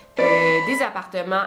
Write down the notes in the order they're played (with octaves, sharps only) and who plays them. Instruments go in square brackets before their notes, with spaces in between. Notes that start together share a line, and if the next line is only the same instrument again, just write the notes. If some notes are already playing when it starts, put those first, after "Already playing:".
[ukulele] D5 [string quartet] B5